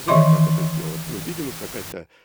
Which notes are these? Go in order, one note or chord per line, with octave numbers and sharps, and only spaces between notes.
D#3 E3 D#5 E5 C6 D6